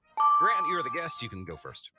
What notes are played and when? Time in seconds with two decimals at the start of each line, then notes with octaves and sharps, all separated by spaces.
0.17 A5 D6